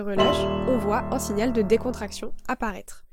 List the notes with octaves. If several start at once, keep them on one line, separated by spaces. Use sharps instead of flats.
D#1 G3 E5 C6 F#7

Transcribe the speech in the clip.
relâche, on voit un signal de décontraction apparaître,